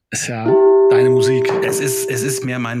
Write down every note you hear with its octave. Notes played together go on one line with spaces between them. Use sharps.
E4 G4